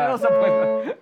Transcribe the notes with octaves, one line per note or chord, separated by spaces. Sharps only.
A3 C#5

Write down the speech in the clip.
venenosa? Pues?